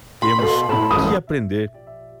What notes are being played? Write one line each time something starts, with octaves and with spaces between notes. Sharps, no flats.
B5 C6
B2 A4 F5
A2 A5 B5
A1 F#2 B4 D#6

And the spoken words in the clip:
temos o que aprender